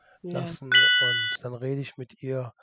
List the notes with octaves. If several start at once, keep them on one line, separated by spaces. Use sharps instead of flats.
F#6 B6 F#7